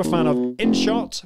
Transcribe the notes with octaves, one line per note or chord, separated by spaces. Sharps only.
D#2
B2
F1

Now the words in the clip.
a fan of in shot,